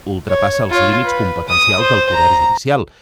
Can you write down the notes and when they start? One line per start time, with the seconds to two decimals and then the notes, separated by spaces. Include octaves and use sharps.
0.28 C#5
0.70 F4 C#5
1.03 B4
1.48 D#6
1.79 C5
2.13 A#5